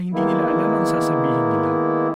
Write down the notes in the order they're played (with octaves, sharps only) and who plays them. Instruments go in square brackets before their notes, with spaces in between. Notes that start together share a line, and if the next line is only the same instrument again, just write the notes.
[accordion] D#3 G#3 A#3 B3 E4